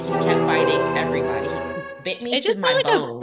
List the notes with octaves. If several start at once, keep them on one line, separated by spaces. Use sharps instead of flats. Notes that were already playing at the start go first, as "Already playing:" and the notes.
Already playing: E2 C3 E3
G4
G#4
C5
C#5